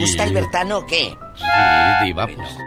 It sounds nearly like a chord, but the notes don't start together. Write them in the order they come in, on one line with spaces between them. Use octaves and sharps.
G#5 F5 A5 F#5